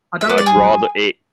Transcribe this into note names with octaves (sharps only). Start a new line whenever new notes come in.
E5
B3
D5
G#4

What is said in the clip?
I don't I'd mean rather it.